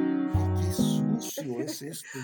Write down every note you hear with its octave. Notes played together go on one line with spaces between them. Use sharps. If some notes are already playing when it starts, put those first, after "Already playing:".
Already playing: D#3 F#3 C#4
F#2
D#3 G#3 B3